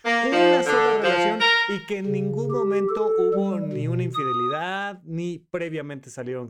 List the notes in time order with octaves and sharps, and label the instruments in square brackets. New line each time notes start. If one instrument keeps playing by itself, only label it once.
[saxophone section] A#3
F3
D3
F3
A#4
[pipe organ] C#3
G4
A4
G3
B2
D#6